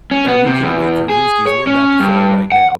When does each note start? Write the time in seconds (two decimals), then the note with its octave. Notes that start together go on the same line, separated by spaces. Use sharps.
0.11 C#4
0.28 B3
0.46 C3
0.64 E2
1.10 G#4
1.47 C#5
1.67 C#4
2.00 G2
2.52 F#5